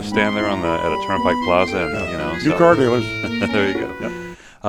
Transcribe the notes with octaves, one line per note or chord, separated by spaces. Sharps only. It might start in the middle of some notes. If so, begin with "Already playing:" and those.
Already playing: G#2
C4 B5
C6
E4 C6
A#5
G#4 B5
G3
B3 B5
E4 C6
C6
A4 G5
F5
G3 E5
D#5
F3 B4
G#4
A3 A4
A4
A2 A#4
A2
A#3
C#4
F#4 B4
F3